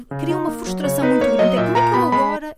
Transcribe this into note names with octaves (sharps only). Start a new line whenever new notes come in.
C#3
D#4
A#3
F#3
C#3 C#5
D#4 B4
A#3 C#5
F#3 D#5
A#2 E5
A#2 A#5
B3 B5
G#3 B5